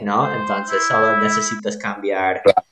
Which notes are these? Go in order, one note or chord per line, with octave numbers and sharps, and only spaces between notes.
C5
E4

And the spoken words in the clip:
¿no? Entonces solo necesitas cambiar,